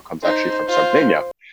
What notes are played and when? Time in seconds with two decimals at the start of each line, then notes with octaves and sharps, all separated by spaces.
0.23 D#4 C5
0.68 F4 C5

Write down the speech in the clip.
comes actually from Sardinia.